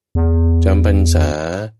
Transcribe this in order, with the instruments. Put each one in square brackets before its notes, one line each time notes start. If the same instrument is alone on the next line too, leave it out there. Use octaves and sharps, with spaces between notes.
[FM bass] E2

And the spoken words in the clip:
จำพรรษา